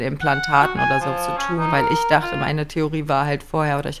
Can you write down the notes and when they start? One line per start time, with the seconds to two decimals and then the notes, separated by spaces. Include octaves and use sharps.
0.22 F#5
0.61 F#4
0.78 G#5
1.01 F3
1.37 C#4
1.58 D#4
1.76 A#4
2.22 F4